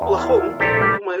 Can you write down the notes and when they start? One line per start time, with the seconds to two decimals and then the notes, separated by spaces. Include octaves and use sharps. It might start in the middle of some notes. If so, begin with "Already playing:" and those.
0.01 E2
0.18 E4 F4
0.60 A#1 C3 G4 A4
0.82 G3